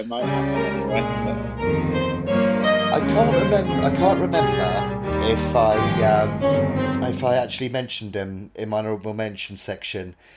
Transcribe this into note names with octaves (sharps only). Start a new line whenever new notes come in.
C#2 C#3 G3 G#4
A#4
C2 A#2 G#3 G#4
G1 F2 D#3 A#4
C5
G2 F3 A#3 C#5
D#5
D#2 C#3 G#3
C5
G1 F2 C#3 G#4
F4
C2 A#2 G3 G#4
D#2 D#3 G3
G#1 G2 F3 G#3 G4
G1 F2 D#3 C#4
C4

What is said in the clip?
It might happen anyway. But I can't remember. I can't remember if I um, if I actually mentioned him in my honorable mention section,